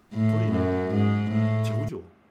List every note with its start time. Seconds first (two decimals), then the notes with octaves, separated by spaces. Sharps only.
0.13 A2
0.52 F#2
0.92 G#2
1.31 A2